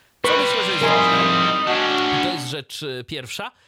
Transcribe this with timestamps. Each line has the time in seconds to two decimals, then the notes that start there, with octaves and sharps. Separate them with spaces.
0.24 G3 C4 B4 B5 C#6
0.81 F2 D#4 E4 A#4 G#5 C6
1.67 A2 C#4 D4 F#4 A5